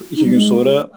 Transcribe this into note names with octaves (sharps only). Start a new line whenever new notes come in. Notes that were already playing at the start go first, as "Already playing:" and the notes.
D#4
G3
G#3